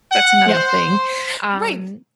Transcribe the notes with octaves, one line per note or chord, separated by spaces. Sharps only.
F#5
C5